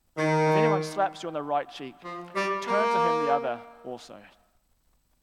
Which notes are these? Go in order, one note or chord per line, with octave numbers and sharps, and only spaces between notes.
D#3
F3
G3
A#3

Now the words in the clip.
If anyone slaps you on the right cheek, turn to him the other also.